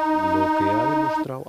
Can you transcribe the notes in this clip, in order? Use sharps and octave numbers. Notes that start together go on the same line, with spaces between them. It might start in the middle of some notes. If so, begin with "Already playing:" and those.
Already playing: D#4